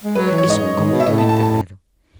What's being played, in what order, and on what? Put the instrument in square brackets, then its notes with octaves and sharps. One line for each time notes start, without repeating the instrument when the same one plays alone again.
[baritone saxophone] G#3
[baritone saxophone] F#3 [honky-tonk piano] B4
[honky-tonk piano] C#5
[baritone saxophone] E3
[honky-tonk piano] C#5
[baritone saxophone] G#2 [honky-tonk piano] D#5
[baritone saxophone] F#2
G#2
B2
[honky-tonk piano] E5
[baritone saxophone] A2 [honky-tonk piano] D#5
[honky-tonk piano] A5
A5
A5